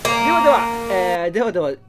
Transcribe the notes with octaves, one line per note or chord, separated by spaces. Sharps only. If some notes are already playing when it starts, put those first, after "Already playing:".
A#3